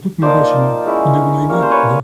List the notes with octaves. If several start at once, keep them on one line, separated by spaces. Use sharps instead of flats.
F3 A#3 D#4 C5 D5
G#3 C#4 E4
G3 A#3 C#4
C5
B4 C#5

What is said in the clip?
Тут ми бачимо, куди воно йде, да?